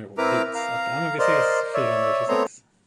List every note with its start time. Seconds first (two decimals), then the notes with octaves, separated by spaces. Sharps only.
0.18 C4 E4 A#4 B4 A#5 D6
0.55 F5 A#5
1.19 A#4 C5 D5 D#5 C6
1.74 C#5 D5 E5
2.29 A3 B3 C4 C#5 A#5 C6